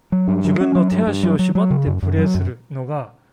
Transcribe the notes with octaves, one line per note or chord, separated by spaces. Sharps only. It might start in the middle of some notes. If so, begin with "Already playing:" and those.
F#3
G2
F#3
C#4
F#3
G2
G2
F#3
F#3
F#3
C#3
F#2
F#2
F#3
F#2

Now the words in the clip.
自分の手足を縛ってプレーするのが